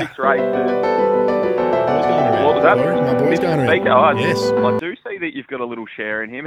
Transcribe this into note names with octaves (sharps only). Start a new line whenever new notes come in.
G3 B4
B2 C5 E5
B2 D5 F#5
B2 B4 D5
B3 A4 C5
G3 B4
B2 B4
B3 B4 D5
F#3 B4 D5
E2 A4 C5
F#3 C5 E5
B2 D5 F#5
B2 D5 F#5
E2 E5 G5
F#3 D5 F#5
E2 B4 D5
C3 B4
C4 B4 D5
E2 B4
E2 B4 D5
E2
C4
C4
G3
A2
G3
A2
B3
B3 B4
A2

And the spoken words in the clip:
six races. My boy's going around. What was that? Corey. My boy's Mr. going around. Speaker. Oh, I, Yes. I do see that you've got a little share in him.